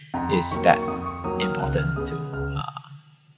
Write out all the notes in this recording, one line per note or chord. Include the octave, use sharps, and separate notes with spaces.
F2 A#5
B5
D#3 F#3 A#3 C#6
C#6
C#6
F2 D#6
C#6
D#3 F#3 A#3 D#6
F6
C#2 F#6
F6
C#3 G#3 B3 D#6
C#2 F6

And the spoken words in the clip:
is that important to, uh,